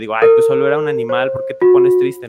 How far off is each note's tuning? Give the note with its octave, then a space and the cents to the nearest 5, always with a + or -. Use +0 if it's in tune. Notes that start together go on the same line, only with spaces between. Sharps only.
A#4 -40
C5 +30
F#4 -30